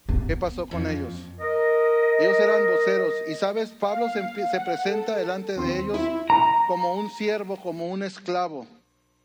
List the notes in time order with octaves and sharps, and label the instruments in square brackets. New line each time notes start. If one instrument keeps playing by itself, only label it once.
[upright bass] B3
[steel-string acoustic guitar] F2
[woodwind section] A#4 D#5
[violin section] F5
F#5
A4
[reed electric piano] D#2 C4 C6
[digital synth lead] E4
[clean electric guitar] A#5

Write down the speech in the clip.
¿Qué pasó con ellos? Ellos eran voceros y sabes, Pablo se, se presenta delante de ellos como un siervo, como un esclavo.